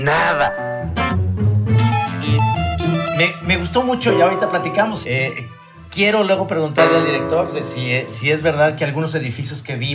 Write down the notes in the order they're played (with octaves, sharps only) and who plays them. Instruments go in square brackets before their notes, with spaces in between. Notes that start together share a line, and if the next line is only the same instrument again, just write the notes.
[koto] G3 [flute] D5
[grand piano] B2
[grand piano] F#3 A6 [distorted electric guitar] A#3 [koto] C4 G4 [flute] F5
[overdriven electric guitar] A#3
G#5
F2
D3
A5
F5
F4
D5
E5
[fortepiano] G3 [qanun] E4 [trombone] F#4 [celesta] G4 C5 C#5
[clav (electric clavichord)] C#3 E3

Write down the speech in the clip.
Nada. Me, gustó mucho y ahorita platicamos. Eh, quiero luego preguntarle al director de si, si es verdad que algunos edificios que vi